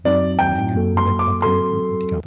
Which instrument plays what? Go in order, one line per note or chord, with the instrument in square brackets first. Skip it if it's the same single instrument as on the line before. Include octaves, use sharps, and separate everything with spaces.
[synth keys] F#2 F#3 C4 D#4 F#4 [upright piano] D5
[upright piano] G5
[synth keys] F#2 F#3 A#3 F#4 A4
[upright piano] C6
D6
[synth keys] F#3 C4 F#4 A4 [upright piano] C6